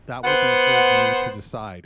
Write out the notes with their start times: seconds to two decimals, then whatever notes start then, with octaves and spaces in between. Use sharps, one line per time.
0.24 B3 C5 F#5